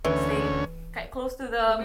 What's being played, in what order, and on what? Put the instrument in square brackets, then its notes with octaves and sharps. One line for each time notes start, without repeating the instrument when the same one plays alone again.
[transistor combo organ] D2 C#4 [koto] E3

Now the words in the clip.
staying kayak close to them.